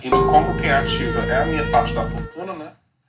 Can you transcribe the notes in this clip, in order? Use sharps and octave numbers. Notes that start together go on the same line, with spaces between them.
G1 E2 A2 G4 A#4 F#5